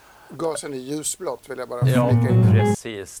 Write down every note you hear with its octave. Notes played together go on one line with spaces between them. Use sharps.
C3
B3
A#2
F#3
G#2
G#4